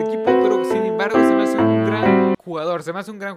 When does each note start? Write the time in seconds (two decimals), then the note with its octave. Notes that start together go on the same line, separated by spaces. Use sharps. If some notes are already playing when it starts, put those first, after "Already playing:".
Already playing: A3
0.26 C4 F#4 B4
0.71 A3
1.14 C4 E4 G4
1.59 A2
2.03 G3 C4 F#4